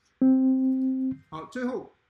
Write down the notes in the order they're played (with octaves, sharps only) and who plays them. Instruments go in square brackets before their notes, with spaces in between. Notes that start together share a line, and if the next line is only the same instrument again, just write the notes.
[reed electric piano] C4